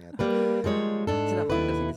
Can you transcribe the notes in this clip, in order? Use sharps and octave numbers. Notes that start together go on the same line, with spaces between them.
G3 A#3 B4
F3 G3 G#3 C#5
G#2 D4 A4
D#2 E4 B4